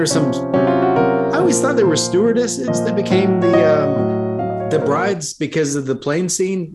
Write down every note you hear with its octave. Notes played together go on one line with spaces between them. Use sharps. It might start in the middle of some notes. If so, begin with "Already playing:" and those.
Already playing: C3 F3
C3 F3 C#4
C3 F#3 C#4
F4
F#4
C3 F#3 A#4
A#2 F3
A#2 F3 C5
A#2 F3
A#2 F3 D#5
A2 F#3
C#5
A2 F#3 D#5
A2 F#3
A2 F#3 F5
D#5
C#5
C5
A#2 F#3 A#4